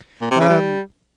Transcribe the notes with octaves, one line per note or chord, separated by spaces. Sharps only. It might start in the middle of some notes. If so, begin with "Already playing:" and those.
A#2
C3
C#3
G3